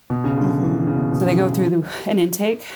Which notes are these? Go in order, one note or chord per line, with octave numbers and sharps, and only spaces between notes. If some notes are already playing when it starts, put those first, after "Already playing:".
B2
C#3
D3
E3
C#3
B2
B2
C#3